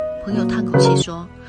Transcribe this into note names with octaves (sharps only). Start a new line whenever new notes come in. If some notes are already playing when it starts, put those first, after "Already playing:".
Already playing: D#5
A#2 F#3
C#3 F#3 B4
A#4